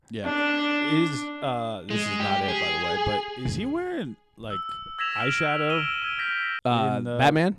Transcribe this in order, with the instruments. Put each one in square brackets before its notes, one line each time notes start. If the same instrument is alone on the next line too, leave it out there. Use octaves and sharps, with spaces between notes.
[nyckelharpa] D4
[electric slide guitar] G#3
G4
G#4
[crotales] E6
E6 G#6 A#6 B6 E7 F7
F6 D7 F7
E6 D7 D#7 G7
E6 G#6
F6 G6 A#6 B6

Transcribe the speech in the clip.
Yeah. Is uh this is not it by the way, but is he wearing like eyeshadow? Uh, the- Batman.